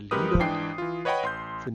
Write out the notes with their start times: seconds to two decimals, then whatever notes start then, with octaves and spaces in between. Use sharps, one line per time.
0.11 F#2 G#3 G4 A#4 B4 D#6
0.40 G#2 E3 D4 G5 C7
0.78 E3 F4
1.05 B4 C#5 D#5 F#5 G5 B5
1.23 A1 C6 G6